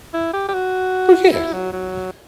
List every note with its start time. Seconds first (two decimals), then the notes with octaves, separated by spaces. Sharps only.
0.14 E4
0.33 G4
0.49 G4
0.54 F#4
1.33 E4
1.53 F#3
1.73 F#3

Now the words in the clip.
Por quê?